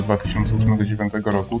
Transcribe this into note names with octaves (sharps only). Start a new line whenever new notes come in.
E3
D#3
A2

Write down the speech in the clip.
2008-2009 roku.